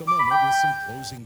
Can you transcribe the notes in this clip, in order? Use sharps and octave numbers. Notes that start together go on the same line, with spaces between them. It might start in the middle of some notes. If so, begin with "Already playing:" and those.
D6
B5
G5